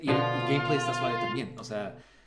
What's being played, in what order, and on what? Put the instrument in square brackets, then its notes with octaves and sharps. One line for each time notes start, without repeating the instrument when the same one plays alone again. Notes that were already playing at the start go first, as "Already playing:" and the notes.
[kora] B2 D3 F3 [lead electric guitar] F4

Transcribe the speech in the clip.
Y el, el gameplay está suave también. O sea,